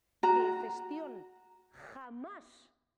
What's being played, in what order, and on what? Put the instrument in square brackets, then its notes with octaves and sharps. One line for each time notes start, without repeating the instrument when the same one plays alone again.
[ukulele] F#4 A#5